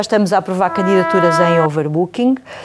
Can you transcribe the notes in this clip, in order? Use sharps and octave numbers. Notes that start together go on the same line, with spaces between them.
E4